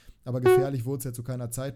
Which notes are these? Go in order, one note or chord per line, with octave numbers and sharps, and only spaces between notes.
F#4